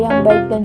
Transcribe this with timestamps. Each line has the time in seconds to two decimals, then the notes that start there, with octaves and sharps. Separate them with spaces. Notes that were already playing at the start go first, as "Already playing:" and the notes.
Already playing: E2
0.10 C#4
0.17 C3
0.30 F4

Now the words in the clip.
yang baik dan